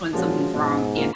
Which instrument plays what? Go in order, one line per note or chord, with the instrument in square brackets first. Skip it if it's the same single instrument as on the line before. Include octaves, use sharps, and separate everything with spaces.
[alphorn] A#2 [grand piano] F3 G#3 C#4 F#4
[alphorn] G#2 [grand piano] B2
[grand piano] A#3 F4 A#4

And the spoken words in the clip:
when something's wrong and